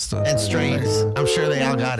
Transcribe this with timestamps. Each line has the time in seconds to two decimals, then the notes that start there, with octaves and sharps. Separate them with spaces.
0.13 E2 D#5
0.49 F#3 B3 E4
0.82 D#3 A4
1.15 F#4 A4 C5
1.56 A#3 C4